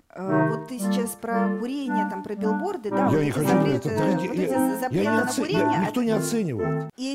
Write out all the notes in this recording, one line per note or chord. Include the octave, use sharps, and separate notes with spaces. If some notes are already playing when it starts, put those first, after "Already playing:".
C3 D#3 A3 D#4
G3 A#3 F4 A4
G3 A#3 F4 A4
G3 A#3 D4
G3 A#3 D4
A#2 G3 C4 D#4 G4
A#2 G3 C4 D#4 G4
F3 C4 D#4
F3 C4 D#4
A2 A3 D4
A2 A3 D4
D#3 A3 C4 F4 A4
D#3 A3 C4 F4 A4